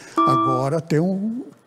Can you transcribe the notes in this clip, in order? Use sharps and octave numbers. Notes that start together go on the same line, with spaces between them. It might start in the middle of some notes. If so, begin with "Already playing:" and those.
E4 D6